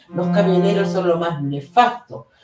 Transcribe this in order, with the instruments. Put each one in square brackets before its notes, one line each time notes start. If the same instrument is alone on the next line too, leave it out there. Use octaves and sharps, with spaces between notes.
[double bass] F3